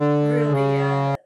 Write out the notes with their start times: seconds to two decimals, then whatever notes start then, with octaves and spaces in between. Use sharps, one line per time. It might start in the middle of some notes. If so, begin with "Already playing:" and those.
Already playing: D3
0.49 C#3